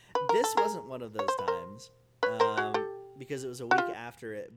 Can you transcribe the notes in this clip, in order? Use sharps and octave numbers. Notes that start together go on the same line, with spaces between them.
B4
A#4
A4
G#4 A#4
C#5
C5
B4
A#4 C5
B4 C#5
A#4 C5
F#4 G#4
G4 A4
F#4
F4 G4